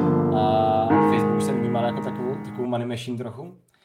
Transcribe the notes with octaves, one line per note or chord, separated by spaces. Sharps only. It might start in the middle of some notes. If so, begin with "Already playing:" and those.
Already playing: G1 G2 D3 F3 A#3
G#2 D#3 G#3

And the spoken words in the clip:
A Facebook už jsem vnímal jako takovou, takovou money machine trochu.